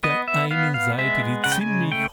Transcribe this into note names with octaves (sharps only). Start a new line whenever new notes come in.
B3 D#5
E5
B3 F5
F5
G#3 E5
C#3 F#5
G5
G#5
A3 G5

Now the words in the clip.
der einen Seite die ziemlich